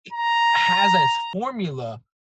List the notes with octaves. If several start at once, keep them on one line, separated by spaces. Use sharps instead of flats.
A#5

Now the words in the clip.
has a formula